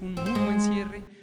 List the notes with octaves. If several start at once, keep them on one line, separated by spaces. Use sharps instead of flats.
C4
C5
G#3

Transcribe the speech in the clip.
un muy buen cierre,